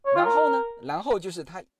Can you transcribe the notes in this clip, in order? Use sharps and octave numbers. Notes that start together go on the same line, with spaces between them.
C#5
F4
A#4